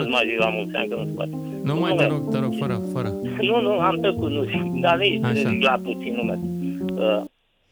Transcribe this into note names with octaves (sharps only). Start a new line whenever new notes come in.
A#3
F#4
F3
D#4
G#3
D#3
D#3
C4
G3
E4
D3
C4
A3
F4
F#3
D4
G3
B2
B2
B3
E3
A#3
A2
G3
F3
C3
C3
A3
A3
F#3
F#3
C4
A3
F3
F3
C#4
F#3
D4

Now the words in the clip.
nu-ți mai zic la mulți ani că nu-ți place. Nu mai te Domnule, rog, te rog, fără, fără. Nu, nu, am tăcut, nu zic, dar nici Așa. să zic la puțin, nu merge. Uh,